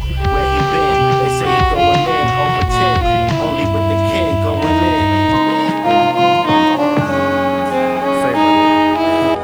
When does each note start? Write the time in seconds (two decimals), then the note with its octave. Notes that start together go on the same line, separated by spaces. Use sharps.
0.20 G4
1.45 F#4
1.76 F4
2.08 F#4
2.70 F#4
3.03 F4
3.34 E4
4.59 D#4
5.84 F4
6.15 F4
6.46 D#4
6.78 D4
7.09 C#4
7.72 C4
8.03 C#4
8.35 D#4
8.97 E4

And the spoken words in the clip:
Where he been? They say he going in over 10. Only with the king going in. Say my nigga.